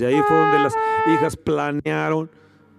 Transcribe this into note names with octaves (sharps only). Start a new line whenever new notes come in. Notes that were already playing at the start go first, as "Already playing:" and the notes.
G#4
A4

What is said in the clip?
Y ahí fue donde las hijas planearon